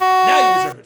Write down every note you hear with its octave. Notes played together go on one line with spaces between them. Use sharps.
F#4